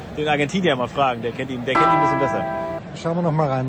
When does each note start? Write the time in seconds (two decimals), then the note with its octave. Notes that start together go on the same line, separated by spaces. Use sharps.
1.75 E4 G4 B5